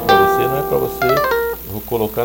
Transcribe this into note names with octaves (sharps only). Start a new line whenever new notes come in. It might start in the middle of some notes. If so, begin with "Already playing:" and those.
Already playing: F2 E3 A#3
G4
F5
E5
D5
C5
A#4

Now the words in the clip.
para você não é para você colocar